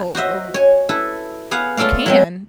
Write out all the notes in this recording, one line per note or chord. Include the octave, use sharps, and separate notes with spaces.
F#4 C5 D#5 E5
C#5 G#5
E4 A4 B4
B3 G#4 F5 F#5
A3 F4 A4 D5 F5
F#3 G#3 C4